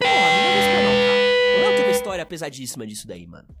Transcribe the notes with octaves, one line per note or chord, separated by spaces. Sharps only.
B4 G5